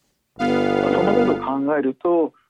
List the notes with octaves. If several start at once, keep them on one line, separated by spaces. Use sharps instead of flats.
G1 B3 F5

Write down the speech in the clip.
そんなことを考えると、